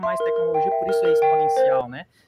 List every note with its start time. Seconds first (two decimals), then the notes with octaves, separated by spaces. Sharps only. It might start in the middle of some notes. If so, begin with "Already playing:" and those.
0.03 E5 C6
0.20 A#4
0.36 A#4
0.54 G5
0.72 E5
0.89 A#4
1.05 A#4
1.22 G5
1.39 G5
1.57 C5